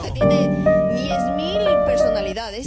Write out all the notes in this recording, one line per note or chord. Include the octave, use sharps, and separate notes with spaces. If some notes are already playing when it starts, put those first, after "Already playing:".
F#2 D3 G3 A#3 D5
D#5
F5
D#5
D5
D5
D#5